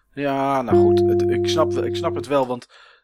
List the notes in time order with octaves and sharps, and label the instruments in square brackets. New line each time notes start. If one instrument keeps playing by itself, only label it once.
[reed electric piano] G2 F4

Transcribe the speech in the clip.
Ja, nou goed. Het, ik, snap, ik snap het wel, want